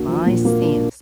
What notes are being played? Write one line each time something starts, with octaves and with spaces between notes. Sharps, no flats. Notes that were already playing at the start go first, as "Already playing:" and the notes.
Already playing: A#3 D4 F#4
F3
A#2
A#3
D4